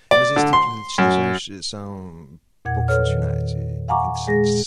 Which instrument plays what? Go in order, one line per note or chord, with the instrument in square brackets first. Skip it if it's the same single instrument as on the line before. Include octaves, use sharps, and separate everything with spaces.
[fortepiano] D5
D3
C6
F#2
[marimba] E2 A#2 F#5 G#6
A4 B4 C#5 F6
D#3
F5 F#5 G#5 A#5 C#6 D6
A#2 G#3 G#4 A#6